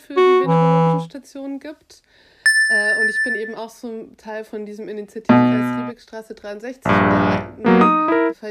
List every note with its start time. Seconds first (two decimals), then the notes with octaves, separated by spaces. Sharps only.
0.17 F#4
0.46 E3
2.46 A6
5.29 B2
6.85 A#1 G2
7.64 F#3 A#3 B3
7.81 D#4 D#6
8.08 E4 A#4